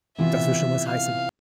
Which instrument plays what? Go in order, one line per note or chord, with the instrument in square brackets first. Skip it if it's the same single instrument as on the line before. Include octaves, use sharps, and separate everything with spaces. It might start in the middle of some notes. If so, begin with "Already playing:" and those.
[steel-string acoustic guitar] C3 E3 B3 F4 [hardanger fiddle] E5
[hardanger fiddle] F5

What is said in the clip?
das will schon was heißen.